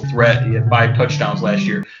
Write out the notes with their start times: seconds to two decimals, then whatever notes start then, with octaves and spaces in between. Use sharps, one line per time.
0.03 C#3
0.19 B2
0.35 B2
0.50 A2
0.67 B2
0.83 C#3
0.98 D3
1.10 D3
1.22 E3
1.34 F#3
1.46 G3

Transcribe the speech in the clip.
threat. He had five touchdowns last year.